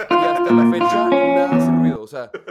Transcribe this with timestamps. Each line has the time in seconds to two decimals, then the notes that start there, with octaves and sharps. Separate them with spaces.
0.11 F4
0.50 A#2
0.81 F4
1.12 C#4
1.52 E2